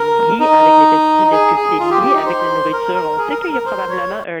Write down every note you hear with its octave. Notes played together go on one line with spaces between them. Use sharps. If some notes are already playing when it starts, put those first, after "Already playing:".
Already playing: A#4
D#4
G#4
G#4
F4
G4
G4
D#4
C5
A#4
A#4
G#4
A#4
A#4
A#4
C5
C#5